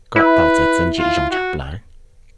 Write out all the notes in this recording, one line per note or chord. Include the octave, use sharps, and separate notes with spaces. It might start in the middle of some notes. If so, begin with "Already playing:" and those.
E4 B4
F4
F#4